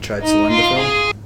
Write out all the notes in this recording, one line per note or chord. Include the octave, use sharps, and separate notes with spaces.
D#4
F4
G#4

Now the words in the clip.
tried Sildenafil?